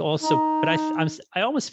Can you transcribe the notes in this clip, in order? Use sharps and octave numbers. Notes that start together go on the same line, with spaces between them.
D#4